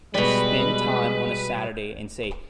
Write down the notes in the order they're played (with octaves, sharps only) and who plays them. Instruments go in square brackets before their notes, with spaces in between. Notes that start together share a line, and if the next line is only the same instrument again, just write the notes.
[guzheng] B2 G3 [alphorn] G#3 [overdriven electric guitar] B4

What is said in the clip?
to spend time on a Saturday and say,